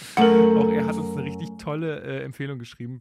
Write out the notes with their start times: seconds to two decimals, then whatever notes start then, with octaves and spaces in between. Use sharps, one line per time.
0.17 F#2 A3 A#4 F#5